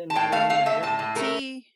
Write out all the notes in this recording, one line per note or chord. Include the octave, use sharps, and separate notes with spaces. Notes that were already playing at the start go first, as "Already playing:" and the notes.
A5
A2 G5
A3 F5
A3 F5
A3 E5
A2 A5
A2
A3 A#4